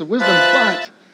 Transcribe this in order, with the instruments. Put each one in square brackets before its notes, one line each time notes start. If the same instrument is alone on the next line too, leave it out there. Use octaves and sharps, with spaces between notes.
[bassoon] F3 [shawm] B4 [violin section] E5 F#6 A6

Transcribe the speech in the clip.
of wisdom, but